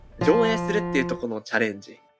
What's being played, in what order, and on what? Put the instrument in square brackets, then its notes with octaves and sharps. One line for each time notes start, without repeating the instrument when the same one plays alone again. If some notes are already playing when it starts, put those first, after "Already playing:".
[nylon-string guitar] F3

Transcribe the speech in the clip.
上映するっていうとこのチャレンジ。